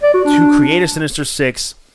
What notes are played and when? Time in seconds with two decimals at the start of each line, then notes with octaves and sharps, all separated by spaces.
0.03 D5
0.14 F#4
0.25 D4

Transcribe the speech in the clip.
to create a Sinister Six